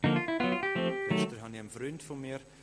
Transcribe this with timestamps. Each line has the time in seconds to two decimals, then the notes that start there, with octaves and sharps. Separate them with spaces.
0.04 D3 F3 A#3 D#4
0.16 F4
0.28 E4
0.40 B3 F4
0.44 F#3
0.52 F4
0.63 G4
0.75 F3 A3 C4
1.10 D#3 F#3 A3